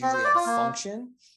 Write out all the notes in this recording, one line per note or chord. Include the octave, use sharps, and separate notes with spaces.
C4
C5
D5
F4
A#3